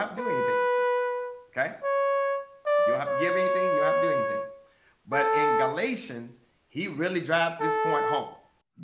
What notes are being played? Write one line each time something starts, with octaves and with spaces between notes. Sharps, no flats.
B4
C#5
D5
C#5
A4
A4